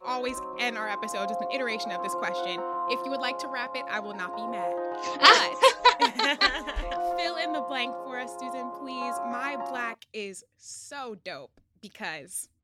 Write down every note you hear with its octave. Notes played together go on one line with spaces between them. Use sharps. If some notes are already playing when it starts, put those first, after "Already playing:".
Already playing: F#3 C5
D#4
C4
F#3
F#3
D#4
G#3 C5
F4
F3
C#4
G#3 F#4
F4 G#4
F3 A#4
C#4 C5
C4 C#5
F3
F5
F3
F4 F#5
C4 A#5
F3
F3
F4
C#4
G#3
G#3
F4
C#4
G#3
A#5
G#3 G#5
A#5
F4
G#3 A#5
F3
F3 G#5 A#5
D#4
G#3 F#5
F3 D#5
F3
C5
D#4
D#4 C#5
D#4 F5
G#3
G#3 F#5
D#4 F#5
D#4
G#3 D#5
G#3
A#3 F5
F3
F3 F#5
F4
A#3
F3
F3
F4
C#4
G#3
G#3
F4
C#4 C6
G#3
G#3
F4
C#4
F#3
F#3
F4
C#4 A#5
F#3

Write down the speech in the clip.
always end our episodes with an iteration of this question. If you would like to wrap it, I will not be mad. But fill in the blank for us, Susan, please. My black is so dope because